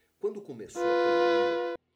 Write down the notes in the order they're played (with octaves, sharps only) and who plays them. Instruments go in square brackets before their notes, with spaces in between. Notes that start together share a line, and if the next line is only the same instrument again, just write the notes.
[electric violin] F4 B4